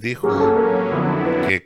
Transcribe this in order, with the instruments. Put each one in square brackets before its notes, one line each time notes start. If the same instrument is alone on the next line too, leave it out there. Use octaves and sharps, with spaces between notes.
[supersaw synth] F#3 A#3 C#4 [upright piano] G#4
[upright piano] A4
A#4
[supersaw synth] F2 D3 F#3 B3 E4
[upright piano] B4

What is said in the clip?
dijo que